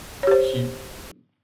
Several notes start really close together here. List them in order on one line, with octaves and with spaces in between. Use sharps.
C#5 G4 C5